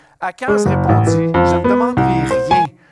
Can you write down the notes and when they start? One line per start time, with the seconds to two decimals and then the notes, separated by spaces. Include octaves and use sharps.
0.48 G#3
0.66 F#1
0.89 A1
1.07 E3
1.34 F2
1.64 B3
1.97 C2
2.31 C5
2.51 G#5